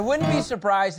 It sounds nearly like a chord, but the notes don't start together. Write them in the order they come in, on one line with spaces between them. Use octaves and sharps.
D#3 D#4 E4 D3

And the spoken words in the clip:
wouldn't be surprised